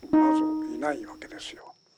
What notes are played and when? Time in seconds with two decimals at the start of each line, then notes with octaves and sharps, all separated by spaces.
0.13 D#4